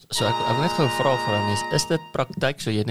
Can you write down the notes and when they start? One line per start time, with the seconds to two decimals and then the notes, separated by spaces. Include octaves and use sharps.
0.16 A#2 G#3 A#5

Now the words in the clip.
So ek ek wil net gou vra vir Anes, is dit praktyk so jy het